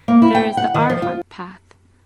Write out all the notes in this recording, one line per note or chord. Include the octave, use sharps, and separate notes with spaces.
A#3
E4
G5
F#5
D#3
F3
F4